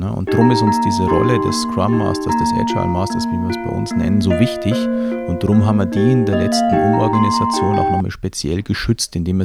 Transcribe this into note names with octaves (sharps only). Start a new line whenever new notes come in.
D#4 G4
A#5
A#3 A#5
D#4 G4 C6
A#3
D#4 G4
A#3 A#5
F4
A#3
F4
A#3
F4 D#5
A#3 C5
F4
A#3
D#4 G4
A#3 D#5
F5
D#4 G4 G5
A#5
A#3 C6
A#5
D#4 G4 G5
G5